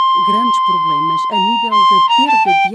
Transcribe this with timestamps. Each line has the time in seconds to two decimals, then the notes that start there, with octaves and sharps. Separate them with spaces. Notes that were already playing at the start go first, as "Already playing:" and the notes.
Already playing: C6
1.32 A#5
1.70 C6
2.09 A#5
2.27 A5
2.46 G5